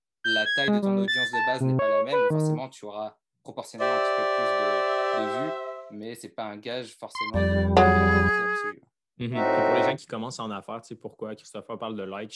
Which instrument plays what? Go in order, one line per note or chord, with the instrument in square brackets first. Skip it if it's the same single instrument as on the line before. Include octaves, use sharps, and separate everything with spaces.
[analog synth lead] G6
G#6
G#3
G3
A6
A5
C3
C#5
B4
D#3
[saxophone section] G4 C5 E5 [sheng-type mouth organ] D5
[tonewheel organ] C6
[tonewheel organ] F2 G3 [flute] D5
[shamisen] F#3 [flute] G#4
[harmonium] A2 C4 D#4 F#4 E5